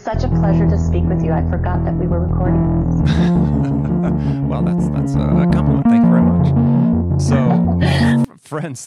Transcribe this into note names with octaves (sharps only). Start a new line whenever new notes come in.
E1
E3
E1
E2
E1
E3
E1
E2
E1
E3
E1
E2
E1
E3
E1
E2
D2
F3
D2
C#3
D2
F3
D2
C#3
D2
F3
D2
C#3
D2
F3
D2
C#3
A#3
F3
F2
C#3
A#3
F3
F2
C#3
A#3
F3
F2
C#3
A#3